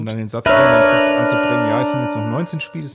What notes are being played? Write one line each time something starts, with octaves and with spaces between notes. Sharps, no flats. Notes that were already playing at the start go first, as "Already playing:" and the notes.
D4 A#4 B4 C#5 E5